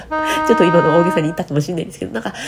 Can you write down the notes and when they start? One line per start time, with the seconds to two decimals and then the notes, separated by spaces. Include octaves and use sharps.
0.11 D#4